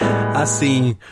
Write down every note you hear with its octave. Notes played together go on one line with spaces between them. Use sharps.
A2 G3 G#3 B3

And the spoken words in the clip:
Assim,